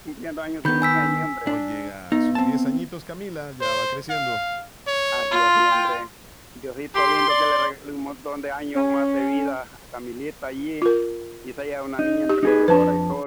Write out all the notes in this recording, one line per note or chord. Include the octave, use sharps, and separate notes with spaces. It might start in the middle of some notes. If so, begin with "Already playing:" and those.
D#3 B3 B5 G6
G#5 E6 B6
D4
B3 D#4
C4 A5
C5
F5
C#5
F4
G5
G4 C6
D5
C#4
F4 A#4
D#4
G4
D#4 G#4 B4
F2 D4 B4 A5